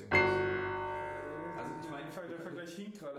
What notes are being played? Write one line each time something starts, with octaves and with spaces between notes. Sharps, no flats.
G1 F#4 C7